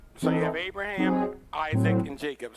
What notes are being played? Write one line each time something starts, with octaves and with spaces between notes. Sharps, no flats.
E3 C4 D#4 A4
F#3 C4 D#4 G#4
A2 F#3 C4